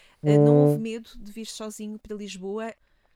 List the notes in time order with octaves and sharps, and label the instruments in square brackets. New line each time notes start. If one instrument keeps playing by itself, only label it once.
[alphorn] D3